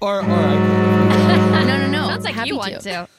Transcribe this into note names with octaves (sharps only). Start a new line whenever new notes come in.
G#2 F#3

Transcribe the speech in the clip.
or or I can if you'd rather not. No, no, no. Sounds like happy you want to.